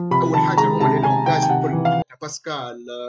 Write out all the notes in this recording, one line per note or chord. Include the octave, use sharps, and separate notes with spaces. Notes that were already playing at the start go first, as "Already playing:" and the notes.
Already playing: F3
C3 B5
D#3 A5
G#3 A#5
C3 A5
C3 G#5
D#3 G5
G5
C3 F#5
E3
F5